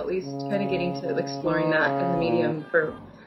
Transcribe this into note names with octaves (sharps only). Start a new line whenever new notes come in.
C#3
C#3
D#3
C#3
A#2